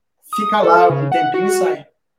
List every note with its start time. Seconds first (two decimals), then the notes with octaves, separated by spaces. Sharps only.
0.33 D#6
0.63 A4
0.90 C#3
1.12 F#5
1.34 F#4